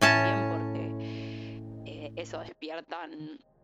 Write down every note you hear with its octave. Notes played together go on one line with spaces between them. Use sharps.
A2 C#4 A5